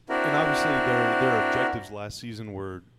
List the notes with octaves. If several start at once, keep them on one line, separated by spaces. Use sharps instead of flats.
C4 D4 E4 F#4 A#4